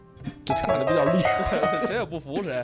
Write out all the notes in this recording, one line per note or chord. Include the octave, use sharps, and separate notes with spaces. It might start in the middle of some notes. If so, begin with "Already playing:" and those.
E5 G#5
C#5 E5
C5 D#5
C#5 E5
D#5 F#5
D#5 F#5